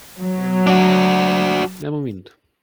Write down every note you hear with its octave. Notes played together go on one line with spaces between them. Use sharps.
F#3
D4 F#4